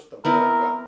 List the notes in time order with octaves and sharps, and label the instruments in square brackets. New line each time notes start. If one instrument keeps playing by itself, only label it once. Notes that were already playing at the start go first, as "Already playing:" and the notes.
[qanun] B3 C4 E4 [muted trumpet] A#4